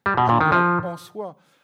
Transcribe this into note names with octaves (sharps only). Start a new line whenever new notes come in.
G3
B2
A#2
D#3
F3